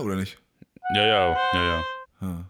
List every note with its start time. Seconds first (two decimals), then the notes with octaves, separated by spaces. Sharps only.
0.85 F#5
1.36 C5